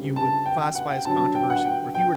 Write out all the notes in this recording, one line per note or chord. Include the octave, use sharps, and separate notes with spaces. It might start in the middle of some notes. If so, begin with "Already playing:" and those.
Already playing: D2 C#3 G3
A5
G5
F#5
G5
G2 D3 F#3 A5
G5
F#5
G5
G5